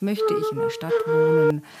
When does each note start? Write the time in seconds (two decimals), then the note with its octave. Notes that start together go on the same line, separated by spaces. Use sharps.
0.17 A4
0.27 G#4
0.41 A4
0.55 A#4
0.89 A#4
0.97 A4
1.05 A#4